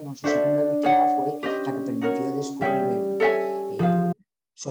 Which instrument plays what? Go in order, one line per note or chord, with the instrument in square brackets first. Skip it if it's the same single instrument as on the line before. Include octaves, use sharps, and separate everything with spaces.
[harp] D4 [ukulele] F#4 A4 C5 E5
[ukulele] G#4 C#5 F#5
[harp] C#4 [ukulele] G4 C5 D#5
[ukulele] D#4 F#4 A#4 C#5
[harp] G3 [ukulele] G#4 C#5 E5 G5
[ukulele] A4 C#5 E5 G#5
[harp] F3 [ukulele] G#4 C5 F5